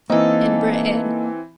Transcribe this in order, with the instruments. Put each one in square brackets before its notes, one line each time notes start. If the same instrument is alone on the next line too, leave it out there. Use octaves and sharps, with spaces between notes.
[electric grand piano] E3 C4 [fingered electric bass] A#3 [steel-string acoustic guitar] D#4 A4